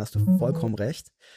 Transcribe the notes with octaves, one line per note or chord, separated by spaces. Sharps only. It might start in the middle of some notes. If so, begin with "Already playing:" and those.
G#2
F#3
E3
E3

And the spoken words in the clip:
hast du vollkommen recht.